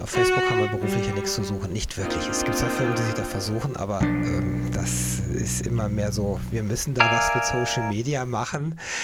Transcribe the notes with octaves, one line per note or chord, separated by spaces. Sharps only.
F#4
G3
A#3 C4 D4 D#4 F4 G5
B1 F3 D4
A#4 D5 E5 F5 G#5